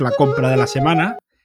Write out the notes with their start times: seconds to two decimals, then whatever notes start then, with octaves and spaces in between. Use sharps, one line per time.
0.09 C#5
0.23 G#4
0.32 A#4
0.55 G#4
0.78 F5
0.94 F#5